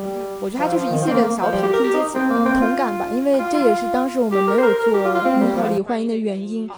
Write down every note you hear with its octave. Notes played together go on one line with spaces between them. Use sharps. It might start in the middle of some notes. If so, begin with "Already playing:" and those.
Already playing: G3
F3
F3
D#3
F3
C4
A#3
A#3
F3
G3
G4
A#4
G4
D#4
C4
A#3
C4
F4
F4
F4
G4
A#4
C5
A#4
A#4
G4
F4
F4
C4
G3
F3